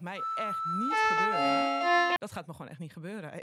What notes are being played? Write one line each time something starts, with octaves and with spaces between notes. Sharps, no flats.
E6
A4
C#4 F5
F4